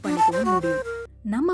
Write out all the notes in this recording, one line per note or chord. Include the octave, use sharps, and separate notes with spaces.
D4
A5
C5
F#4
C5
A#4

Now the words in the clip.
பண்ணிக்கவும் முடியும். நம்ம